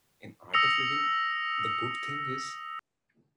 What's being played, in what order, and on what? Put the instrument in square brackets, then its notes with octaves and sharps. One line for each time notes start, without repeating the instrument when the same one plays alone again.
[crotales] D#6 E6 A#6 C#7 F7